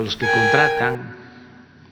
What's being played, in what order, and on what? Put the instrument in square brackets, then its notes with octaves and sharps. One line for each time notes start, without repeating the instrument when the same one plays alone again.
[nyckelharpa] A#4 G5 [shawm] G#5